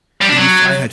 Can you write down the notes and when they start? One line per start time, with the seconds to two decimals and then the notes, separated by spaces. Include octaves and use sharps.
0.21 G3
0.29 D4
0.37 F#3